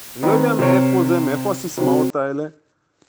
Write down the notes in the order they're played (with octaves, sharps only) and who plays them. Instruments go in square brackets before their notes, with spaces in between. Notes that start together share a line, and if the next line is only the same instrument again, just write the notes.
[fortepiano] D#3 B3 C4
C3 A#4 C#5
C3 F#3